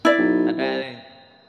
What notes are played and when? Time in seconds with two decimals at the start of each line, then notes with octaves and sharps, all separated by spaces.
0.05 E4 D5
0.18 B1
0.58 C2